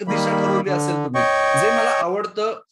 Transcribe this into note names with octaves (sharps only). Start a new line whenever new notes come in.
D#3 G3 A#3 B5
D3
C#5 D#5 G5 C#6